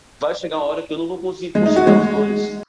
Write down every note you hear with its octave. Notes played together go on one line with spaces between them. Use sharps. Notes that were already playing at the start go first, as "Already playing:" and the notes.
G#3
D#4
F#4
G#3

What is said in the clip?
vai chegar uma hora que eu não vou conseguir conciliar os dois.